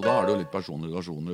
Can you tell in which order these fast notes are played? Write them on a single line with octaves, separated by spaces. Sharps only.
C#5 B4 A5